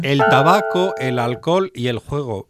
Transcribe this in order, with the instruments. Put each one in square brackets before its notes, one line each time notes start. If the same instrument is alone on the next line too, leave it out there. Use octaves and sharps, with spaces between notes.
[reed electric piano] A4 E5 G5 F6 F#6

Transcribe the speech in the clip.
El tabaco, el alcohol y el juego.